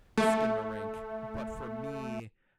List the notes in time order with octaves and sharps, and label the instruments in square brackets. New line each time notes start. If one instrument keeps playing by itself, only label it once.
[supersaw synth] A3